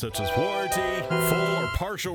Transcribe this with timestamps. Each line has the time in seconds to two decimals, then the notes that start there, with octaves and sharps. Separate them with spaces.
0.15 E3 B4 G5
0.71 C3 D#5
1.10 E3 F#4 B4 E5 C6 F6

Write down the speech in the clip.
such as warranty, full or partial